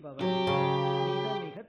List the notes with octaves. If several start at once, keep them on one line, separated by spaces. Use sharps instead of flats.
F#3 G4
C#3